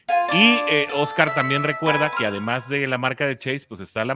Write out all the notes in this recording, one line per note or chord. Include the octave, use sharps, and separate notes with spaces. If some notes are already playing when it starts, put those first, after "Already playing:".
F4 G#5
D4 D5
A4
E5
B4 G#5
C6 F6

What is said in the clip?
Y eh, Oscar también recuerda que además de la marca de Chase, pues está la